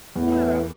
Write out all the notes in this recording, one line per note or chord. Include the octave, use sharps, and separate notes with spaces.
E2 A2 E3 B3 E4